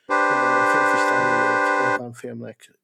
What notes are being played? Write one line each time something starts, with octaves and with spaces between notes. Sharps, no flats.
D4 G4 B4 C5